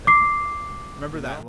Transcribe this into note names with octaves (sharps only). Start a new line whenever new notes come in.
D6 C7